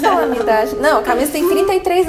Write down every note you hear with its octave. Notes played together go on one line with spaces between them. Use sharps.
A#4
A#4
G#4
F4
G4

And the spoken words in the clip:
falar a minha idade. Não, a camisa tem 33